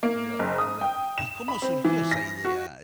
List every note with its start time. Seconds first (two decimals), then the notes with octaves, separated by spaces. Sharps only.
0.03 A#3
0.39 F#1
0.58 D#6
0.81 G5
1.18 E7
1.48 B5
1.62 C4
1.85 E3
2.11 A#6
2.45 F#4